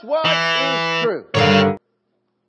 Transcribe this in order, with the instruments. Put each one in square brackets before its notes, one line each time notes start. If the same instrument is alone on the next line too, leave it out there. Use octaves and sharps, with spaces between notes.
[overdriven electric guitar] E3
[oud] G2 D3 D#3 [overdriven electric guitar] C#5 F5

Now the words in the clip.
what is true.